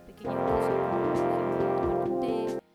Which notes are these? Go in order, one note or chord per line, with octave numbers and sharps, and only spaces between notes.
F2 C3 G3 A#3 A#4
A4
G4
F4
D#4
F4
G4
F4
C3 G3 C4 F4
A4